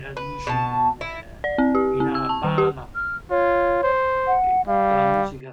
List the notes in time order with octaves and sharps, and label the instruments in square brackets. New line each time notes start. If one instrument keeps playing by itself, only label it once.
[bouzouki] B4
B2 A5
E4
[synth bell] D5
C4
G4
C4
E6
A5
D#3
G4
[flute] F6
[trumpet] F4 [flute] C#5
[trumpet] C5
[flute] F#5
[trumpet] G3 [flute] F5